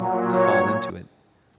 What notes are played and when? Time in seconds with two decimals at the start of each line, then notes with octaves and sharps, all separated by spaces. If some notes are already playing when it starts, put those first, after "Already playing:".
Already playing: A#2 F#3
0.28 C#5